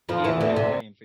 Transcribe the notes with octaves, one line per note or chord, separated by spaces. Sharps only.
F2 F3
E2 E3
D2 D3
C3